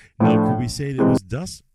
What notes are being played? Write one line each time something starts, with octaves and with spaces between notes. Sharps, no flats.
A2 F3 A3 D4
C3 E3 G#3 C4